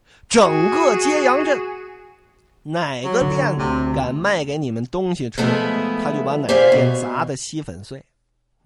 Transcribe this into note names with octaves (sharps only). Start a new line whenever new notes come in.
F#4 G#4
F#3
D3
D2 C3
F3 G#3 A3 B3 E4
G4 G#4 C5 D5 E5 F5
B2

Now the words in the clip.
整个揭阳镇哪个店敢卖给你们东西吃，他就把哪个店砸的稀粉碎。